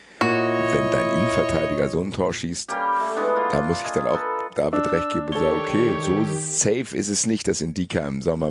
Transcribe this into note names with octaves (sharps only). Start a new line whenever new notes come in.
A#2 E4 F#4 C#5 D#5
G3 A#3 C#4 G4
A3
E3 G#3 B3 D4
A#3 F4
A#4 D#5 G#5
A4 B4
D4 E6
D#3 G4 A4 C#5 G7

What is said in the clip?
Wenn dein Innenverteidiger so ein Tor schießt, da muss ich dann auch David recht geben und sagen, okay, so safe ist es nicht, dass Indika im Sommer